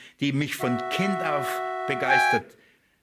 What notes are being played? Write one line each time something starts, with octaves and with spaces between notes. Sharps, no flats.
F#4 E5
G5 G#5